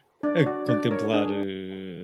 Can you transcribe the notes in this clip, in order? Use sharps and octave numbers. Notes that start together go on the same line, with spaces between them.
D4 D5
C#5
F#4 D5
D4 D5
A#4 C#5
D4 G#4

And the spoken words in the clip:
a contemplar uh,